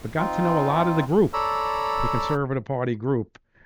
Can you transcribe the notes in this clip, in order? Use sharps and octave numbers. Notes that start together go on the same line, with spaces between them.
C4 D#4 F4
A4 C#5 D5 A#5 B5 E6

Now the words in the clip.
but got to know a lot of the group, the Conservative Party group.